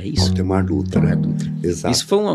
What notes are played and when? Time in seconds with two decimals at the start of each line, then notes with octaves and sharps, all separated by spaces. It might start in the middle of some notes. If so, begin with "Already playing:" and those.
0.17 F#2
0.95 D#3 G3 A#3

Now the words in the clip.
é isso? Altemar Dutra. Altemar Dutra. Exato. Isso foi uma,